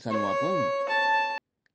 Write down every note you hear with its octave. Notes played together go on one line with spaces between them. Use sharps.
C#5
A5